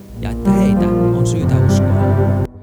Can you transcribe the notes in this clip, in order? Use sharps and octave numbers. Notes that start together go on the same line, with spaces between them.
A#1 A#2
G3
F3
G1 F2 C3
G3
G3